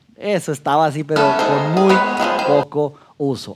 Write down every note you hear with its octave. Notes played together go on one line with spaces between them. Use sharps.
A3 B3 C#4 A4
D#4 G#4 C5
G#4
G#3 B3 B4 C#5
F3 F#3 G#3 G#4
C5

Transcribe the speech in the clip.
Eso estaba así, pero con muy poco uso.